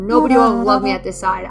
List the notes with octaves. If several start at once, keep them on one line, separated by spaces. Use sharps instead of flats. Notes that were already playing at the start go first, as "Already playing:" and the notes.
D#4
C4
A#3
C4
C4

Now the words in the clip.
Nobody will love me at this side.